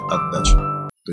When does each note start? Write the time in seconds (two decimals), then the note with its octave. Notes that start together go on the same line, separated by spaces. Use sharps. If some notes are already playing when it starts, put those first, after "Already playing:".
Already playing: G1 G2 D3 C6
0.09 E6
0.13 D6
0.35 G1 G2 D3 E6
0.58 E6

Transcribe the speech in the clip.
отдачи. То